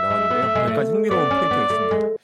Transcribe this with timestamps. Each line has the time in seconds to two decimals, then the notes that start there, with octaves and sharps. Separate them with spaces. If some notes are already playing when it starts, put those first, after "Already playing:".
Already playing: E5
0.10 G#3
0.30 B3
0.42 A3
0.55 G#3
0.68 A3
1.10 B3 D5
1.31 C#4
1.51 B3
1.70 A3
1.91 G#3